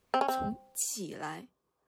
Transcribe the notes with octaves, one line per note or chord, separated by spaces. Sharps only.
C4
C#4
C4